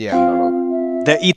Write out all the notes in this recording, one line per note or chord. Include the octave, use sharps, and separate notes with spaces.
C4 F4 F5
E5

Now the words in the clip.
ilyen dolog. De itt